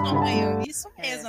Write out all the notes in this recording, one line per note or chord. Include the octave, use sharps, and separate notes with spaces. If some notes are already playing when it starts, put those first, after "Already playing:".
Already playing: G2 B5
D3 B5
A5
A3